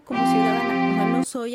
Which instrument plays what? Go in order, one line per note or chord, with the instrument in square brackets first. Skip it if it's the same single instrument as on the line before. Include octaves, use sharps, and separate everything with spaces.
[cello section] F3 C4 F4 G4